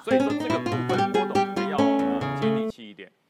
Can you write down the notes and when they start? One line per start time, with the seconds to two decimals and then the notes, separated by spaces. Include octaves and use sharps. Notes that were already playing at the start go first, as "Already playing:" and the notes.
0.11 C4
0.20 C#4
0.30 D4
0.40 D#4
0.50 B2 E4
0.66 F4
0.72 B2
0.89 F#4
0.93 G3 G4
1.14 G3 G#4
1.35 G3 G4
1.56 G3 F4
1.78 A3 C#4
1.99 E2
2.21 C#3
2.42 A3